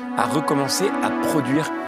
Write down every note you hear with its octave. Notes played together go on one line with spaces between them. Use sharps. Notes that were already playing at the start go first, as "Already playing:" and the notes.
Already playing: B3 C#4
D4
E4
E4
F#4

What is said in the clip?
à recommencer à produire